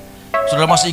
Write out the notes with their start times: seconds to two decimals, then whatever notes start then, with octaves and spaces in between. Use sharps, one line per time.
0.34 C#5 E5
0.69 F#5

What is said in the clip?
Saudara masih